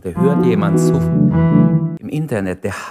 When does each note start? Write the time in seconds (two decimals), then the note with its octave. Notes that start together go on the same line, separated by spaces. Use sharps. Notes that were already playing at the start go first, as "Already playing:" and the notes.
0.16 F3 G3
0.35 B3 D#4 F#4
0.55 E3 G3
0.74 B3 D#4 F#4
0.93 F2
1.12 C#3 F#3 A3 D4
1.31 F2 E3
1.50 C#3 F#3 A3 D4
1.69 D#3